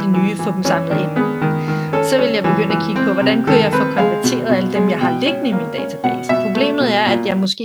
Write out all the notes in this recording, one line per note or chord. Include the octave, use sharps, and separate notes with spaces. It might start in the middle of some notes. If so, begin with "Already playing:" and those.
Already playing: E3 E4
E3
E3
E3 C#4
D#3 D4
B3 G#4
D#3
D#3
C#4 A4
C#4
E3
E3
C4
C3
D#3 A4
C4 B4
G#3 F5
B2
B2
G#3
B2 G5
C#4
A#3
C#4
B2 F#5
B2 E5
A3
B2
A#2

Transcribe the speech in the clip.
ja. de nye, få dem samlet ind så vil jeg begynde at kigge på, hvordan kunne jeg få konverteret alle dem, jeg har liggende i min database. Problemet er, at jeg måske